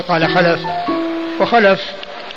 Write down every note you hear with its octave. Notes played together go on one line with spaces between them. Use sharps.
E3 F#4 A6
F5 A5
E4 C#6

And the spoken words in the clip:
قال خلف وخلف